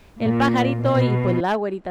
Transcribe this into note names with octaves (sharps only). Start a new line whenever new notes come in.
A#2
B2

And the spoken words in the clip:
el pajarito y pues la güerita.